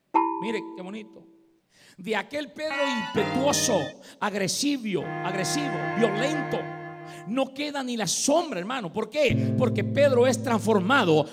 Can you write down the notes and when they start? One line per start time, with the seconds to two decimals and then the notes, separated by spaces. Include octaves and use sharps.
0.14 E4 G4 A5 B5
2.71 C#4 A5 B5 F#6
3.16 G2 D#3 C5 F5
3.48 D#5 A6
5.00 D#3 F4
9.30 A2 C3